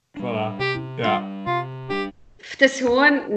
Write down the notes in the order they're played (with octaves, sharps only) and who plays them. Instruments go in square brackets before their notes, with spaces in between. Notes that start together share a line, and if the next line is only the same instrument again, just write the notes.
[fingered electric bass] G3 D4
[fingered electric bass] C3 [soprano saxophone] G4
[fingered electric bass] G3 D4 [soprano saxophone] F4
[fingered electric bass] C3 [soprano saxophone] F4
[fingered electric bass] G3 D4 [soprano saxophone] G4